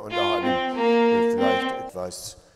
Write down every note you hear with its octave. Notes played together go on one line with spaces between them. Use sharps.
F4
C4
A#3
C4